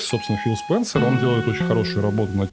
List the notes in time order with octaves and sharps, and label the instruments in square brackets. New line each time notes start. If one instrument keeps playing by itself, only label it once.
[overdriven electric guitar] G#5
[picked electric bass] D3 A3 [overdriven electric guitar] F#4
[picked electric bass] F3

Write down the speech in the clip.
собственно, Фил Спенсер, он делает очень хорошую работу над